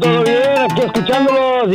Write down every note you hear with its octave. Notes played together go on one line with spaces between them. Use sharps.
E3
C#4
B2
A5
E2
A3
F#3
C#4
C5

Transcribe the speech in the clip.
todo bien, aquí escuchándolos.